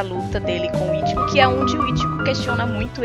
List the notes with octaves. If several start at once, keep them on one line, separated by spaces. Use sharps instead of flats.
G2 G5
B3 D#5
D#5
D#3 D5
D#5
G2 F5
D#6
D6
G2
D6
B3 D#6
D6
D#3
D#6
G#2 F6
G#2 F6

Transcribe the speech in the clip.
luta dele com o Ichigo, que é onde o Ichigo questiona muito